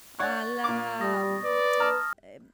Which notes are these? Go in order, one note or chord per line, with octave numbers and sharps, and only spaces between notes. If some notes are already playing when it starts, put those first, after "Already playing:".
C#5 D5 F#5 C#6 A6
A#2 D6
G3 D#6 A#6
B4 D5
A5 A#5 D#6 F6